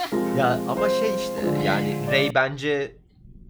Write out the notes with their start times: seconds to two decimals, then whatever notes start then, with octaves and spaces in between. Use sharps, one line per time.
0.12 C3 F3 G#3 A#4
0.77 C5
1.42 D3 F3 G#3
2.07 D5